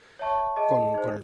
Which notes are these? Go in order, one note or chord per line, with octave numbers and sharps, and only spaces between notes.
C#5 E5 A5 C#6
G#4 D#5 A5
D#4 G#4 C5